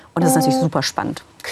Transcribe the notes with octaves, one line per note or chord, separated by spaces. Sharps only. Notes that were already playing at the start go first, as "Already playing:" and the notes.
C4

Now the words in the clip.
Und das ist natürlich super spannend.